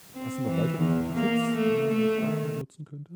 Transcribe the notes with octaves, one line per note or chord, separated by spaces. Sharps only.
C4
E3
E2
A#3
A3
A3
D#3